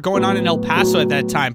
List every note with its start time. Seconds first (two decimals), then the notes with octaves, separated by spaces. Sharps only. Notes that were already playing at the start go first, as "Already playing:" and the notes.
0.14 A2 F#3 B3 F#4
0.75 A2 F#3 B3 F#4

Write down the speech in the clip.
going on in El Paso at that time.